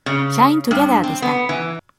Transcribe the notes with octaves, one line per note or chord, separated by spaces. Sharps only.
C#3
G2
C4
B3
E3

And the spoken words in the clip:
シャイントギャダーでした。